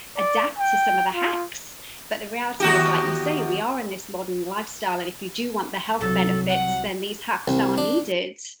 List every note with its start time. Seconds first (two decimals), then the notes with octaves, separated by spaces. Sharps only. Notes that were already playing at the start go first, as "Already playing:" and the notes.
0.17 D5
0.58 G5
1.14 F4
2.60 D#2 F#4 G4
6.00 C2 F#3 A4
6.48 F#5
7.48 C2
7.78 D4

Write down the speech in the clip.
adapt to some of the hacks. But the reality is, like you say, we are in this modern lifestyle, and if you do want the health benefits, then these hacks are needed.